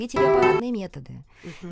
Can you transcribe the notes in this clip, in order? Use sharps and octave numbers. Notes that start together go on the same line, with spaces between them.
E4 G4
F#4
A4